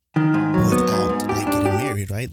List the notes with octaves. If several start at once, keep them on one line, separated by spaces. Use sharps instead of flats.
D#3
G#2
F#3
B3
G#2
G#2
G4
D4
G4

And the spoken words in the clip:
without like getting married, right?